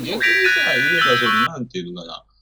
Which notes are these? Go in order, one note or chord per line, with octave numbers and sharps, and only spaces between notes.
G6 G#6 A#6 B6 D7 F7
F#6 A6 D#7
E6 G6 A6 G7
C#6